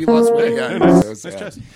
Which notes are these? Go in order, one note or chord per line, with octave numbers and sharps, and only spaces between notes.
A#3
F3 C#4 E4 F#4